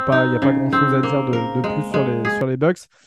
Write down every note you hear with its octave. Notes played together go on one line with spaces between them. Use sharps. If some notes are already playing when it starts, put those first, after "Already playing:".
Already playing: C4
D#4
C#3
C4
A#3
A#4
G#3
G#3
G#4